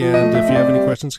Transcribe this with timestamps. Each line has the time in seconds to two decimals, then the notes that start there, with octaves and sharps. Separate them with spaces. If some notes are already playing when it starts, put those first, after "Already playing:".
Already playing: F3
0.14 D#5
0.21 A3
0.35 E5
0.48 C4
0.55 D5
0.75 G3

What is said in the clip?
And if you have any questions,